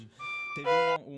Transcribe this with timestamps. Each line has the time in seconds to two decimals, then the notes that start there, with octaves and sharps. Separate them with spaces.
0.21 D6
0.65 B4 F5